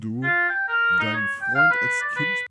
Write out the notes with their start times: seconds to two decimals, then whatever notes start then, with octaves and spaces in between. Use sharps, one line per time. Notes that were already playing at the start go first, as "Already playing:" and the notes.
0.23 F4
0.49 G5
0.68 A#4
0.99 D#4
1.14 C#5
1.41 G5
1.55 F5
1.71 B4
2.01 D5
2.16 B4